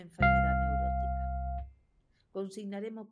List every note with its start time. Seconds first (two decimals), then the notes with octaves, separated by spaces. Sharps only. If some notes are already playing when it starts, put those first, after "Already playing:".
0.20 C2 F5